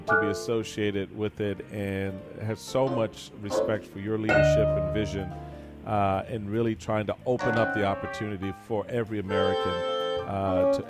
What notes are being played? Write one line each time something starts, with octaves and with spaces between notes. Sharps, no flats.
A4 E5 G#5 D6 F6 F#6
C#3 F4
C4 D#4 F4 A4 B4 C#5
D2 D3 D#5
D2 D4 C#5 F#5 A#5
D#3 C4 C#4
C#5
G4
C4 A4 G6
C#4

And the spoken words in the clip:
to be associated with it, and have so much respect for your leadership and vision uh, and really trying to open up the opportunity for every American uh, to